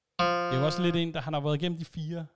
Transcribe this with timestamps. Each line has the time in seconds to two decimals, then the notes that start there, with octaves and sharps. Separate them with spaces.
0.19 F3